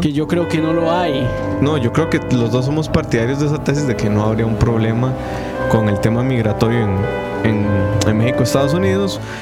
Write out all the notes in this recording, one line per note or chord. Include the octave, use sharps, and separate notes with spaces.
G2
B4
F3
C5
B3 D5
C5
G1
C5
G2
G2
F3 B4
G1
B1
B1
B2
B2
G#3 B4
B1
G#3
B1
C4
G3
C4 C5
B1
B1
G3
G#4
G3 B4
G#4
B4
G3 B4
G#4
G2 B4
G#1 C5
G#1
G2 D5
G2 C5
G#1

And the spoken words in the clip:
Que yo creo que no lo hay. No, yo creo que los dos somos partidarios de esa tesis de que no habría un problema con el tema migratorio en, en, en México, Estados Unidos.